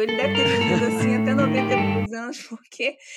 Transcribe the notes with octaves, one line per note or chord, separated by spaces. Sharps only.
A4
G2
A#4
A2 A4
A2
D#3
G4
G4
G2 A4